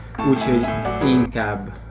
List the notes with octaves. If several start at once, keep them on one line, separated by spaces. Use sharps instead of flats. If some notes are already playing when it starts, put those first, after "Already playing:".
A2 A5 C#6
A2
E5 G#5
A2
E5 G#5
A2
F#3 D5 F#5
F#3 G#4 B4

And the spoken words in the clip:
úgyhogy inkább